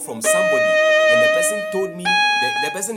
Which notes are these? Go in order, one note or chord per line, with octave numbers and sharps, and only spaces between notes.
D#5
G#5